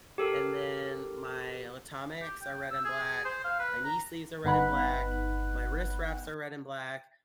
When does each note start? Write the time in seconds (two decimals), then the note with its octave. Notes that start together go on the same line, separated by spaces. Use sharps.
0.18 G4 A4 A#4
2.21 G4
2.42 G5
2.71 E6
2.85 G#4
3.25 C5
3.44 F5
3.59 B4
3.85 A#5
4.45 G1 B3 D#4 F#5 B5 F#6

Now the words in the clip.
And then my atomics are red and black. My knee sleeves are red and black. My wrist wraps are red and black.